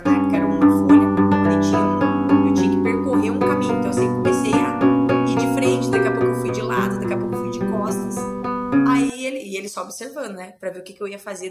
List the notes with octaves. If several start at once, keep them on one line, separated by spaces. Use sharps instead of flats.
G2 C#4
E3
G2
G2 D4
G2
D4
E3
B3 E4
G2 C#4
G2 C#4
F#3
B3
G2
B2 B3
A#3
B2
B2 C#4
A#3 D4
B2 C#4
B2 C#4
A#3
B2
A#3 G4
B2
B2
G3
A#2
B3
G3
G3
B3
B3
C#3